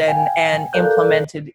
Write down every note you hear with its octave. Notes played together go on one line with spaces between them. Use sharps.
F5 G5 G#5
A4 A#4 D5 F5 F#6 G6